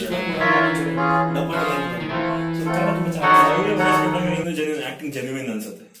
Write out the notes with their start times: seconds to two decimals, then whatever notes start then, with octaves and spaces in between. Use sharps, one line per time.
0.12 F#3
0.33 F3
0.40 E3 F4 A#4 C#5 E5
0.96 C#4 F4 G#4
1.52 F3 C#4 F4 G#4
2.00 D#3
2.09 E3 A3 C4 F4 A4
2.66 A3 C4 F4 A4
3.22 D#3 D#4 F#4 A4 C#5 F#5
3.79 D#4 F#4 A4 C#5 F#5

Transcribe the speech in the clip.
ವರ್ಕ್ ಏನಿದೆ ಅನ್ನೋದು ಸೊ ಕನ್ನಡ ತುಂಬಾ ಚೆನ್ನಾಗಿ ಅವರೇ ವಾಯ್ಸ್ ಕೊಟ್ಟಾಗ ಇನ್ನೂ ಜೆನ್ಯೂನ್ ಆಕ್ಟಿಂಗ್ ಜೆನ್ಯೂನ್ ಅನ್ಸುತ್ತೆ.